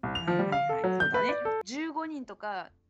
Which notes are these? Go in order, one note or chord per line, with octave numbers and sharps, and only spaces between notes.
C2
F7
F3
G3
F5
A4
F#3
G6
B4
D5
A4